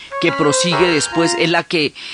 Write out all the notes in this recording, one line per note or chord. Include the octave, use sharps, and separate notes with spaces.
C#5
C#4 B5 F6
C5
G4 G#4 A#4 B4 C#5 E5
G#5 F6 G6
F4 A#5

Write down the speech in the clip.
que prosigue después es la que